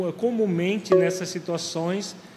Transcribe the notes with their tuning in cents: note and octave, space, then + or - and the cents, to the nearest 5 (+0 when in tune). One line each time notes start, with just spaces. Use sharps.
F#4 +0 C#5 +0